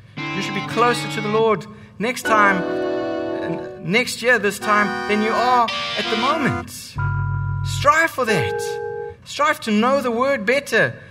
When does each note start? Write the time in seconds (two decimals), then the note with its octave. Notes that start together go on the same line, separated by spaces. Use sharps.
0.18 D3 C4 E4
0.71 C#4 D#4
2.25 B2 D4 E4 F#4 D5 F#6
4.62 B3 F#4 G5
5.69 A#3 G4 D5
6.04 B3 F4
6.96 G1 G2 C#3 B5 F6
8.29 G#4 A#4 G#5 G6